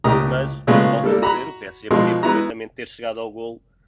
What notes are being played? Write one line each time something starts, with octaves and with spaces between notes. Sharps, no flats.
C#2 A2 G4 A#4 A#5 D#6
A#2 C#3 F#3 G#3 A3 B3
G3 A#3 A4
F#4 A#5 B5
B2 F3 G#3 A#4 C6
G#3 B3 E4 F#4 A#5